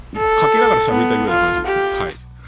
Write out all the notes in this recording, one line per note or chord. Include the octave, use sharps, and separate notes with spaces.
A4
B3
F4
G4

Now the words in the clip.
かけながら喋りたいぐらいの話ですけど、はい。